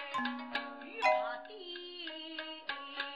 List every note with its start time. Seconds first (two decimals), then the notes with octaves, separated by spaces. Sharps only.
0.14 B3 C6
1.02 D#5 F#5 G5 B5